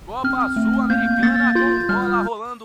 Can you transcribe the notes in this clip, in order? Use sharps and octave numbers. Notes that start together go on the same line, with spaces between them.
C4 F6
A3
A#3 G6
A#3 A6
F4 G6
G3 F6